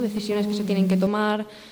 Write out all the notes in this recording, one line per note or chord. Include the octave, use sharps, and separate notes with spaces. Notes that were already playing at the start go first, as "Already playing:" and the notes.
Already playing: G#3
G#3
F#3